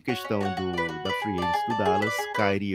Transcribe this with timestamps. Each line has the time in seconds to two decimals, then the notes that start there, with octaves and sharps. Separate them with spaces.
0.08 F#4 C#5 F#5
0.24 C#4
0.41 F#4 C#5 F#5
0.57 F#4
0.73 B4 D5
0.89 F#4
1.05 B4 D5
1.22 G#4
1.38 D5 A5
1.53 G#4
1.70 D5 A5
1.86 G#4
2.02 B4 D5
2.18 G#4
2.34 B4 D5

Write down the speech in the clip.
questão do, da free agency do Dallas, Kyrie